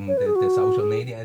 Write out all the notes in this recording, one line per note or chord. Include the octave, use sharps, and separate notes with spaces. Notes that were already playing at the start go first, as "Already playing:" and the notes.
C#5
B4
G#4
F#4
G#4